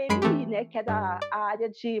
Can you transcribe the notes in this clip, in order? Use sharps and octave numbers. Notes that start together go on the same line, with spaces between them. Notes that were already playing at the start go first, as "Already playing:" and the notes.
F#2 G#3 B5 C7 D7
E3 A3 C4 G4
G2
D5